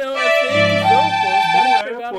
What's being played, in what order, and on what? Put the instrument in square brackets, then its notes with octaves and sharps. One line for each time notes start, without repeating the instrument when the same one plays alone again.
[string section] D5 E5
G#2 F3 D5 E5
G5 A5